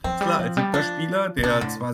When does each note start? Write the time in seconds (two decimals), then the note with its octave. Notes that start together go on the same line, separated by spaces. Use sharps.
0.04 F3 C4
0.21 G3
0.39 F3
0.57 G3
0.73 F3 D4
1.39 D3
1.44 C3 D4
1.61 A2 D3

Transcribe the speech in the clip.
Drexler als siebter Spieler, der zwar